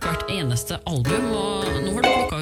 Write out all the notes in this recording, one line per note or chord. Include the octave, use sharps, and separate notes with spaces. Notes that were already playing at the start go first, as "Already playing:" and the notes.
G#3 E4 A#4
C#3 E3 A3
C#3 E3
C5 F#5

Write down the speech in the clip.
hvert eneste album. Og nå har du plukka